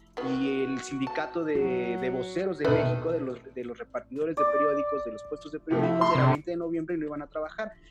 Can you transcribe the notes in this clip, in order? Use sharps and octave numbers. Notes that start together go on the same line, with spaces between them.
D#3 B3 F#4
A5
F#3 F#4
B2 D#3 A4 B4 D5 E5
D5
C3 F3 A3
E4
C6
C3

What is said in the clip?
y el sindicato de, de, voceros de México, de los, de los repartidores de periódicos, de los puestos de periódicos, era 20 de noviembre y no iban a trabajar.